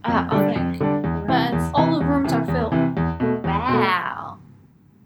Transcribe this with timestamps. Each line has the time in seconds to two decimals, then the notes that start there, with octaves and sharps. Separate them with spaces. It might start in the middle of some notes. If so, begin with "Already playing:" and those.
0.08 F2
0.32 D3 G3 D4
0.56 F2
0.80 D3 G3 D4
1.04 E2
1.28 C3 E3
1.53 E2
1.77 C3 E3
2.01 E2
2.24 C3 E3
2.48 E2
2.72 C3 E3
2.97 E2
3.20 B2 A3
3.44 E2
3.68 B2 A3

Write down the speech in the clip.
oh I okay think. But Rooms. all the rooms are filled. wow